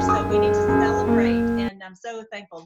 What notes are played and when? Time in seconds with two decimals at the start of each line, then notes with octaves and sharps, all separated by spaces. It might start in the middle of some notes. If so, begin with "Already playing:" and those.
Already playing: F#2 D3 G#5
0.09 D#6
0.29 G#3
0.68 F#2
1.07 A#3